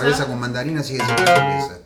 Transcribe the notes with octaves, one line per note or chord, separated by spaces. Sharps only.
B2
A#2
F#3
F3
C#3